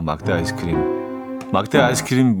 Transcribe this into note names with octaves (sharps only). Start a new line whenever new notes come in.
G#2 C3
C4 E4 F#4
G#1 G#3